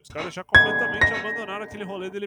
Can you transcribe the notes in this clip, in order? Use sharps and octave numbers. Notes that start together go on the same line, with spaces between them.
G#6
A#6